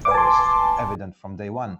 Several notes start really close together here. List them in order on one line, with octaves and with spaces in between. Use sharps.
D6 B4 G#5 A5 C6